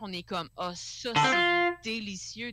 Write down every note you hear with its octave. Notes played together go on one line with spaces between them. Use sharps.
D3
C4
F4